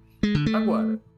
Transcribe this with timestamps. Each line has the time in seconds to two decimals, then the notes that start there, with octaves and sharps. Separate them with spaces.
0.23 G#3
0.35 D3
0.46 A3